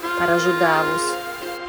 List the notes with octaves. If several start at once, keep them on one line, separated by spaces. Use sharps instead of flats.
F4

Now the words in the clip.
para ajudá-los